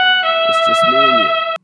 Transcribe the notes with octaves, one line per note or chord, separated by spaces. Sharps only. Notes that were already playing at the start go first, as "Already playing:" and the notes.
Already playing: F#5
E5